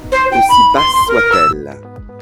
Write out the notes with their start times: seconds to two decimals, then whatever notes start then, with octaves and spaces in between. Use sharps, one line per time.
0.12 C5
0.32 G5
0.49 B5
0.76 C6
0.94 C6
1.08 A#4
1.32 E6